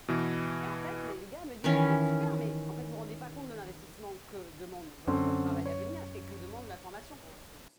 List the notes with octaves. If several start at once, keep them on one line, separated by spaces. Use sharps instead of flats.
B2 E3
D#3 E3 C#4
F#2 D3 C4 C#4
C#5